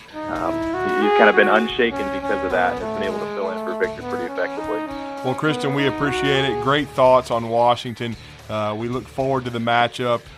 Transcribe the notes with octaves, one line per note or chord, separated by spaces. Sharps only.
D#4
E4
F#4
G#4
F#4
C#4
C#4
B3
A3
G#3
A3
B3
C#4
D#4
C#4
B3
D#4
F#4
G#4